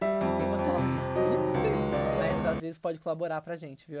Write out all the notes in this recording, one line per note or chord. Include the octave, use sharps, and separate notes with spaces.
G3 E5
F2
F2
F2
C3
C3
F#3 D#5
D#3
C#2
G#3
C#2 D5
D#5
G#3
C#5
E2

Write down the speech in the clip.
E tem umas palavras difíceis. mas às vezes pode colaborar pra gente, viu?